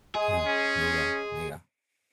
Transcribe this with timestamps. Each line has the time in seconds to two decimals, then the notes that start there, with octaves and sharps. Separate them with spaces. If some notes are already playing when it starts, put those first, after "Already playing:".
0.15 G#3 G#4
0.45 C#4